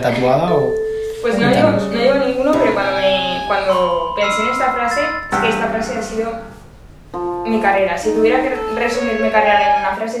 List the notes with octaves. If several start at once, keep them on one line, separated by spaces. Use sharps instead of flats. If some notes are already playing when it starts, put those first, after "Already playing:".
A4
G3
C#3
C3 D#4 E4
G#5
G#5
B5 C6
E6 F6 C7
A6
E2 G2 G4 F#5 E6
F3
D#4
A4
C#5
G#5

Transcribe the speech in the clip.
tatuada o... Pues no llevo, no llevo ninguno, pero cuando, me, cuando pensé en esta frase, es que esta frase ha sido mi carrera. Si tuviera que resumir mi carrera en una frase